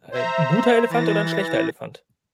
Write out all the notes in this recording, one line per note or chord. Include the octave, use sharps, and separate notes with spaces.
C5 E5 A#5
E3 A6 A#6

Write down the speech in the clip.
Äh, ein guter Elefant oder ein schlechter Elefant?